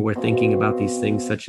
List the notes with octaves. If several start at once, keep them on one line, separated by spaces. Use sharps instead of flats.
B2 C4 F5